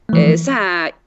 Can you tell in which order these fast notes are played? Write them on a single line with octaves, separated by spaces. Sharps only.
A3 E3 F3